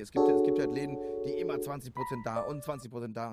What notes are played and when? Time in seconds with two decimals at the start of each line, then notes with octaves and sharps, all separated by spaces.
0.16 D4 F#4 G#4 A4 C#5
1.97 A#5 B5
2.36 D5